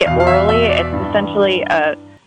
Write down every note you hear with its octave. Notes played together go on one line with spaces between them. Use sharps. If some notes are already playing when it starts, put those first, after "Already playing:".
E2 B2 F5
F5
E5
E5
D5
G2 E3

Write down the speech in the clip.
it orally. It's essentially a